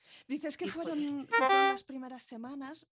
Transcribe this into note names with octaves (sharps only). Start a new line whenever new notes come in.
A#4
C4
G4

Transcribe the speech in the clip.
Dices que fueron, que fueron las primeras semanas.